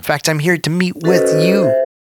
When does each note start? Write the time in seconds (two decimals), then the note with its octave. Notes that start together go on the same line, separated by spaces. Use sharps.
1.04 C#4 F#4 A4 B4 C5 D#5
1.58 C5 E5